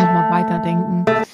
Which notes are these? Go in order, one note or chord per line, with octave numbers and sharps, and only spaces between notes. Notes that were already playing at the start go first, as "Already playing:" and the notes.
Already playing: A3
A3